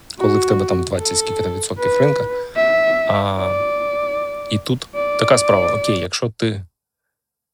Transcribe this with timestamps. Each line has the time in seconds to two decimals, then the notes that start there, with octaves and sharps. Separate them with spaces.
0.18 F#4
0.98 A4
1.78 B4
2.56 E5
3.37 D5
4.95 D5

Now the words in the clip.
коли в тебе там 20 скільки то відсотків ринка. А, І тут така справа: Окей, якщо ти